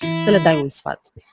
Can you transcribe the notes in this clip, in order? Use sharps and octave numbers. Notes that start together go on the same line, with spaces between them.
E3 E4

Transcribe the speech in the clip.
să le dai un sfat.